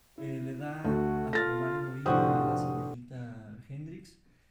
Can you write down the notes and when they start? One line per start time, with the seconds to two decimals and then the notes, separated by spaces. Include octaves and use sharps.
0.18 E4
0.85 D2 A3 F#4
1.33 F4 A4 F6 A6 A#6
2.06 F1 A2 D3 F3 F#4 G4 C5 D#6